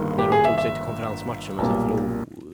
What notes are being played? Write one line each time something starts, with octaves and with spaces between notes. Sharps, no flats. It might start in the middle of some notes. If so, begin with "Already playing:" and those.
Already playing: G1 G2 D#3 A#3
G4
G#4
E5
E5
B1 A#2 G3 A#3